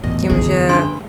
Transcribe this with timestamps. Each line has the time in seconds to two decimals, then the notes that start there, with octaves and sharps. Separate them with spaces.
0.04 E2 A2 D#5
0.30 F#2 D3 G#4
0.69 D4 B4 G5 C6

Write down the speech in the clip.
tím, že